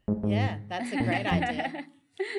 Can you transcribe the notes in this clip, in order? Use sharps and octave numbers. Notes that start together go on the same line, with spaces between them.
G#2
G#2
A#2
F2